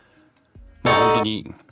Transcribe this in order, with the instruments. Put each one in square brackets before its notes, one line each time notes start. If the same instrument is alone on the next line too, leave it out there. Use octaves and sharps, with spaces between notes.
[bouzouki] D#4 A4 [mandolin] F#4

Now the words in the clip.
まあ本当に